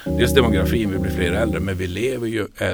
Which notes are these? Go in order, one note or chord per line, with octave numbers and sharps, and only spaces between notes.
D#2 D#3 F#3 C#4
D#2 D#3 F#3 C4